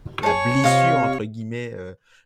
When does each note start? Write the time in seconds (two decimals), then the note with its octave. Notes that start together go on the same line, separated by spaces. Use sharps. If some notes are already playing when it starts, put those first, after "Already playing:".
0.23 G#4 C#5 A5
0.64 C3 F4 D#5 F5